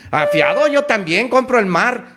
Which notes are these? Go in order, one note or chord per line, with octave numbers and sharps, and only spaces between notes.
D5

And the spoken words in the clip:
¿A fiado yo también compro el mar.